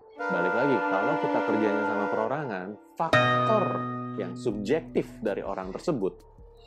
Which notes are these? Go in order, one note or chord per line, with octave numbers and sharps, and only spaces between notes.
D4 A#4 B4 F5
B2 D#5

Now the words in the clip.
balik lagi, kalau kita kerjanya sama perorangan, faktor yang subjektif dari orang tersebut